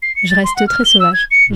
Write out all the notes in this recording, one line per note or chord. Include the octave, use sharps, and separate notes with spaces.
C7
C#7
A6
C6
F#5
F6
G7
E6
G#6
C#7